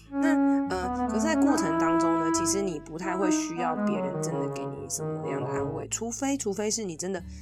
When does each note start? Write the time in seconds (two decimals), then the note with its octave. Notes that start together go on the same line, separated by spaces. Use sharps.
0.09 C#4
0.82 B3
0.97 B3
1.07 A3
1.31 C#4
1.47 D#4
1.56 E4
3.02 E4
3.20 D#4
3.57 B3
3.75 G#3
3.94 F#3
4.12 D#3
4.30 C#3
4.49 C#3
4.97 D#3
5.22 C#3
5.40 B2
5.46 C#3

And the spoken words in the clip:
那呃，可是，在过程当中呢，其实你不太会需要别人真的给你什么样的安慰，除非，除非是你真的